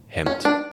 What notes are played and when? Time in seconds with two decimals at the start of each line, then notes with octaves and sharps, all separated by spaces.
0.26 C#4
0.45 D4